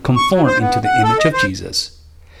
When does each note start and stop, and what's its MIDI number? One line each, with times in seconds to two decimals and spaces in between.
0.16 0.29 85
0.32 0.42 54
0.47 0.58 72
0.60 0.79 59
0.85 1.02 78
1.03 1.18 69
1.19 1.29 75
1.33 1.45 72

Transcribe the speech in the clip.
conformed into the image of Jesus,